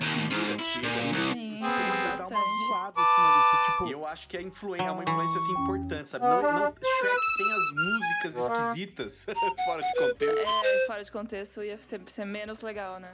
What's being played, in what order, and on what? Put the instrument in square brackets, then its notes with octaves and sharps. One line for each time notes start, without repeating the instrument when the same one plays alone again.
[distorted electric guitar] D#2
G#2
E4
A#2
C2
[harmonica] B3 C4 G#4
C6
B4 A5 D6
[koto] F#3
[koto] E3 [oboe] C#6
[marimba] F2 C#4 G5
[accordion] B3
D4
C5
B4
E6
E6
F6
G#5
B2
A#3
[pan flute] A#5
F#5
F#5
B4
A4
C6
C5